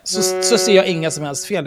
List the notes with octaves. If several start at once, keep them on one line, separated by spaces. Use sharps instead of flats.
F#3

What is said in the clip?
så, så ser jag inga som helst fel